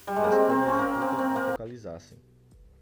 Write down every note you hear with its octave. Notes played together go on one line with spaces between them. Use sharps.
G3
G#3
A#3
C4
C4
C#4
A#3
C4
C4
A#3